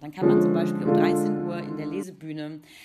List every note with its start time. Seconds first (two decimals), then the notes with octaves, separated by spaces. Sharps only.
0.21 D3 F3 G#3 C#4
0.86 D3 G#3 D4 F4 A4